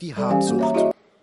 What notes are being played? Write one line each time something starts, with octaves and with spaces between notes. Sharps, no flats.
G3 A4 D5
E3 G3 C#4 G4 F5 G#5
A#3 F#4
C#5 E5 A#5
E4 F#4 G#4 C#5 D#5 E5